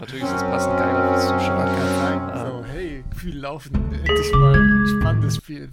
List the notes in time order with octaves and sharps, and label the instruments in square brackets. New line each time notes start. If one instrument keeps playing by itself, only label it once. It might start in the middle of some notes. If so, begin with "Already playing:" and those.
[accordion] F#2 C4 C#4
[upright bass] D2 A3
[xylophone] G#4 B6
[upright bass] C#3 [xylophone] D6
[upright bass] G#3 [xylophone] G#6
[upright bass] A2 D#3